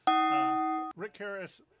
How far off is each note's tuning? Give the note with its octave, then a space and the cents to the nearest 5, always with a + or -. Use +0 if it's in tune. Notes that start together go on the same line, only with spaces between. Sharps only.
D#4 +45 F#5 +35 D#6 +0